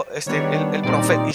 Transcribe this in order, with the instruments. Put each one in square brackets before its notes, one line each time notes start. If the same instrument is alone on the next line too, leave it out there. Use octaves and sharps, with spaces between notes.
[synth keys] D#3 G3 B3 D4 C#5
A#2 G3 C4 D#4 D5